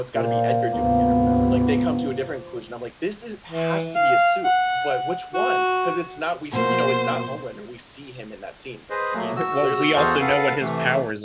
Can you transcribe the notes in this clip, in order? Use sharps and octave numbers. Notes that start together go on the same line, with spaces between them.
A#2 C5 D5 F5
D2 G#2 C3 F3 A#3 B3
E3
F5
F#5
F#4
B2 F3 A#3 C5
G#4 B4 C5 D#5
F#3 A3 A#3
F#4 E6
E2 F#4 G#4 A4 C5 F6
A4 B4 F5 F#5
C3 E3 A3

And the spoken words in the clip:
it's got to be edgar doing it or whatever like they come to a different conclusion i'm like this is has to be a soup but which one because it's not we you know it's not homelander we see him in that scene he's well, we not. also know what his powers